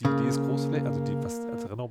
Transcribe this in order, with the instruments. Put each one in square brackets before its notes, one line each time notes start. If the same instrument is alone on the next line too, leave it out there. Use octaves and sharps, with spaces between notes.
[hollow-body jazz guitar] C#3 [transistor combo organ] A#3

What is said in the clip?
die Idee ist Großfläche, also die, was als Erinnerung